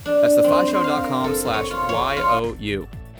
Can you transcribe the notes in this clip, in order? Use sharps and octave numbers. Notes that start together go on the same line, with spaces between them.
D4
C4
C5
F5
A#4
A4
C#5
F4
C#5
F4